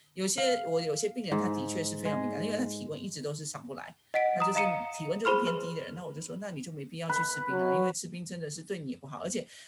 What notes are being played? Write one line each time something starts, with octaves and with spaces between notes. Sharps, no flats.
F5
G#2
G#3
D#5 F#5 B6 D7
A#5 D#6
D#5 F5 A#5 C#7 D#7
G#4 C5 B5 C6 F6
B4
B4
F#3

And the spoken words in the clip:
有些我有些病人，他的确是非常敏感，因为他体温一直都是上不来，他就是体温就是偏低的人。那我就说，那你就没必要去吃冰了，因为吃冰真的是对你也不好，而且